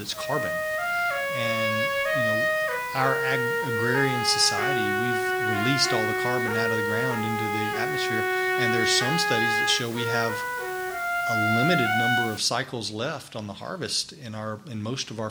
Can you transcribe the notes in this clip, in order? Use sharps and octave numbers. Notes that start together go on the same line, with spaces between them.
D#5
F5
C#5
D#5
B4
A#4
A#4
G#4
F#4
F4
F#4
A#4
G#4
F#4
G#4
A#4
B4
F#4
F5
F5
F#5